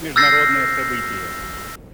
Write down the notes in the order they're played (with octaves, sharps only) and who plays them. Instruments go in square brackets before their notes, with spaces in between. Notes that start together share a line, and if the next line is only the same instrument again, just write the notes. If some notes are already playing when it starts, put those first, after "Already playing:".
[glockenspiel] E6 F6 G6 A6 A#6 C7